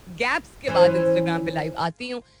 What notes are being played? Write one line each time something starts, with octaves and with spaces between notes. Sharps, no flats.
E3 C#4 C5